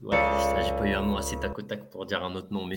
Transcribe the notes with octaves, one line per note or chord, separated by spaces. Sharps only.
C#2 A4 D5 C#7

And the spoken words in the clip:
Ouais, j'ai pas eu un mot assez tac au tac pour dire un autre nom, mais